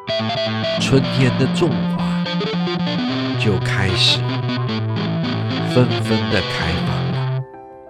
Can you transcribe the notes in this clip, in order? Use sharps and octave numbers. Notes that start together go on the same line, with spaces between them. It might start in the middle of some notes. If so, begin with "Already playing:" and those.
A2 E5
F5
A2 E5
F3 E5
F3
D5
A2
F3
F3
F3
F3 C5
G#4
A4
F3
F4
F3
D4
B3
B2 C4
B2
B2
B2 F4
D4
B2
C4
B2
B3
A2 A3
E3 G#3
A2 B3
E3 C4
E4
A2
F4
A2
A4
C3 B4
F3
C3
C3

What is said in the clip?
春天的种花就开始纷纷的开放了。